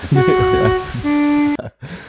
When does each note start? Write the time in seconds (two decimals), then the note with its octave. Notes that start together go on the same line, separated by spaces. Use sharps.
0.15 F#4
1.03 D4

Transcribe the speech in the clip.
nee, ja. ja.